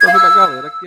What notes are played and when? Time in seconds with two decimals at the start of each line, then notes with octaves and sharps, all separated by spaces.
0.01 G#6
0.07 F5
0.14 E6